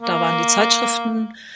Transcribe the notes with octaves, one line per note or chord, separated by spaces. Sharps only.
A#3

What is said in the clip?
Da waren die Zeitschriften